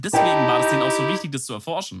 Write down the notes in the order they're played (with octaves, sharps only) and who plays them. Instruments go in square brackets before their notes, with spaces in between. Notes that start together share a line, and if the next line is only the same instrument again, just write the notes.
[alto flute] D#4 [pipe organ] E4 G4 [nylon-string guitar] G5 A5